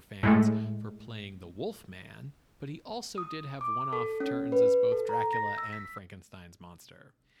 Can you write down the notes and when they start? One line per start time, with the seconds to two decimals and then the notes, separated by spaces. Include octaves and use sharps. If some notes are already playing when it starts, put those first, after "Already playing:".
0.23 A2 G#3 A3
3.18 D#6
3.61 D6
3.93 A4
4.20 C#4
4.52 B4
4.92 A4
5.09 A#5
5.33 A#6
5.58 E6
5.73 B6